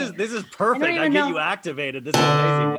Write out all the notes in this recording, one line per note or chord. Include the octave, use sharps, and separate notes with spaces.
D3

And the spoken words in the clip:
is this is perfect. I, even get know- you activated. This is amazing.